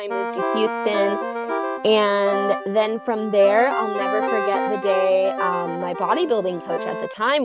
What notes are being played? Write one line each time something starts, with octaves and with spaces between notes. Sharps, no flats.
A#3 A#4
E4 G4 C5
A#3 A#4
E4 G4 D5
A#3 C5
A#4
E4 G4 A#4
C5
C4
G4
E5
C4 D5
G4
C4
G4
D5
C4 E5
F5
G4 F5
C5
C4 D5
A#4
G4 C5
C4 A#4
C5
G4 A#4
C5
C4
E5
G4 D5
C5
C4 A#4
A#4
G4 A#4
C5
A3
C4 E4 G4
D5
A3 C5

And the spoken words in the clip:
I moved to Houston. And then from there, I'll never forget the day um, my bodybuilding coach at the time